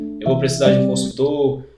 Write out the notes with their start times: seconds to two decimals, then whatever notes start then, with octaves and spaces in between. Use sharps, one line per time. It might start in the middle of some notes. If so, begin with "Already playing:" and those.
Already playing: A3 D4
0.26 E3 E5
0.65 G3 C4 D5